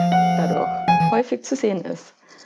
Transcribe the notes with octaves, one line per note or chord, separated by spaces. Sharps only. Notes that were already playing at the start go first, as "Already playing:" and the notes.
Already playing: F3 F5
F#5
F3 G#5
E3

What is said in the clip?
dadurch häufig zu sehen ist.